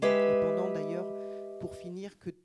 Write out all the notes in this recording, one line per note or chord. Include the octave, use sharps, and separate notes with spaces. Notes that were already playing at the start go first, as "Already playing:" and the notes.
G#3 G4 B4 E5